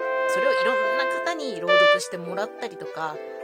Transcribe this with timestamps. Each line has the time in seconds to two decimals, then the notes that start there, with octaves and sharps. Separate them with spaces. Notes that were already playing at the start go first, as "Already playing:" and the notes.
Already playing: C5
1.68 D5